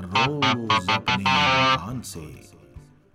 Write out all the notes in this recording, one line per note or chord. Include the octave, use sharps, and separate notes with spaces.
C3
A2
A2
A2
B2
C3
D3
C3